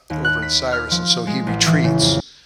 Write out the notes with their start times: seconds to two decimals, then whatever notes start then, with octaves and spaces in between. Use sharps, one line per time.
0.10 D#2
0.25 F#6
0.42 B6
0.72 F6
0.91 F3
1.27 G#3
1.47 A1
1.66 E3
1.84 C#3
2.01 F2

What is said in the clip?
over in Cyrus, and so he retreats